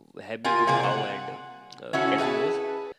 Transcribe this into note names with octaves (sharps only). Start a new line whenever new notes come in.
F4 G4 A#4 G#5
C3 A#3 G#4 D5
F#5
C#4 E4 F#4 A4
G#4 B4 F5 A5